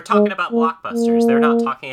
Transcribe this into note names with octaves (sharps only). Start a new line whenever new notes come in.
G#3
A#3
A#3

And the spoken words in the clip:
talking about blockbusters. They're not talking